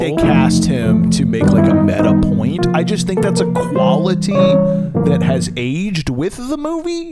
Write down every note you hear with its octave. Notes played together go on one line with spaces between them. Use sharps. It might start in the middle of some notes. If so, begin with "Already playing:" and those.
E4
E2 C3 F3 A3 D#4
E2 C3 F3 A3
F#2 D#3 G3 B3 D4
E4
D#4
F#2 D#3 G3 B3 D#4
C3 F3 A#3 F4
C3 F3 A#3 A4
A#4
B4
C#3 E3 G3 C5
D5
C#3 E3 G3 C#5
G2 D3 F3 A#3